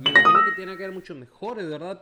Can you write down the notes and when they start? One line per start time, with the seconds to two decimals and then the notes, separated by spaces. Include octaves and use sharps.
0.06 F#7
0.16 A#6
0.25 D#6
0.35 E6